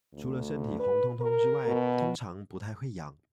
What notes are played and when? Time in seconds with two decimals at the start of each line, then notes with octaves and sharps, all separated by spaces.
0.14 D2
0.80 B4
1.21 A#4
1.67 B2